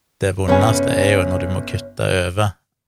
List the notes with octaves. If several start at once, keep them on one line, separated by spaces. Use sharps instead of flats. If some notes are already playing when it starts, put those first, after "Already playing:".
G1 C#3 C#4 B4 C#5 G#5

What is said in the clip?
det vondeste er jo når du må kutte over,